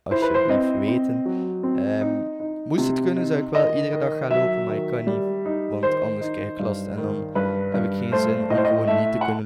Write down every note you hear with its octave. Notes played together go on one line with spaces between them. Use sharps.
E4 C5
B4
C5
C4 D#5
C4
F#3
C4
D#4
D#4
C3
D#4
D#3 D#5
D#3
F#3 E5
D#3
G3
D#4
D#3 C5
D#4
G2
D#3
G2 B4
G2
A3 C5
A2 D#5
C5
D#5
A3 E5
F#5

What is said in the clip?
alsjeblieft weten. Um, Moest het kunnen, zou ik wel iedere dag gaan lopen, maar ik kan niet. Want anders krijg ik last en dan heb ik geen zin om gewoon niet te kunnen